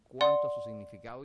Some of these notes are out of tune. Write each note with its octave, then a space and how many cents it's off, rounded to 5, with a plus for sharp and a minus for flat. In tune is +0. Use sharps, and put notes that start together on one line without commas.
D5 +0 F#5 +0 C6 +0